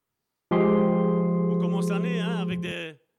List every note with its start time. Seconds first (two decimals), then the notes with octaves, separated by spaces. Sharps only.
0.51 F3 G#3 G4 G#4 C6